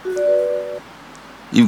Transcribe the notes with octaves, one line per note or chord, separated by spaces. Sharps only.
F#4
D5
B4